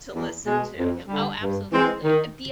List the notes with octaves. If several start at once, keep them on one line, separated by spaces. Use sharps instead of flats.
E2
B2 G#3
F2
D3 G3
G2
E3 G#3 C4
D#3